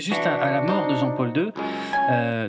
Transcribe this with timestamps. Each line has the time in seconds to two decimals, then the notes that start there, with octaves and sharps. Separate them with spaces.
0.12 E3 D4 F#4
0.68 D#4 C5
1.56 C#2 F#2 G#3
1.93 C#4 G#5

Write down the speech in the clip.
juste à, la mort de Jean-Paul II. Euh,